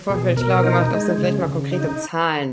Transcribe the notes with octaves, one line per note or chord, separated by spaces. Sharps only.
B2 G#4
B2 A#4
D#4
G#3
C#3
C#3
D#4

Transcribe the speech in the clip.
Vorfeld schlau gemacht, ob es denn vielleicht mal konkrete Zahlen